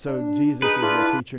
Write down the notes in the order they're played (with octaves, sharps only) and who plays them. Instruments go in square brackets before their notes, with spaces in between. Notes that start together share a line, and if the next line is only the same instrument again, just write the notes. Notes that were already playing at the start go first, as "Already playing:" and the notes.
[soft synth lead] D4
[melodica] D#4 [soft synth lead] G#4 [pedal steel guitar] B4
[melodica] D4 F4 [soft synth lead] E4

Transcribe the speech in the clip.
so Jesus is their teacher